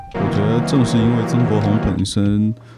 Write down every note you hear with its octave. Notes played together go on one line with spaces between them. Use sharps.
C3 D#3 E3 F#3 A#3